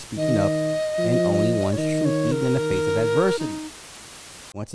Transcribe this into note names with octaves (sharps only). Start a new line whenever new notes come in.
D#3 D#5
F3
C#5
D#3 D#5
C#5
A#4
D#3
D#4